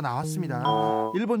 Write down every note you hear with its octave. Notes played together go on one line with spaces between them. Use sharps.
D#3
A2 F#5 B5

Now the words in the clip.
나왔습니다. 일본